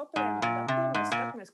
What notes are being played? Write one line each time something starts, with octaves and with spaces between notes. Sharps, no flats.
G#2
A#2
C3
G#2
A#2